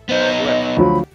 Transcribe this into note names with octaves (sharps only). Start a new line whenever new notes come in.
B3 D#4 C5
D#5
D2 F3 F#3 B5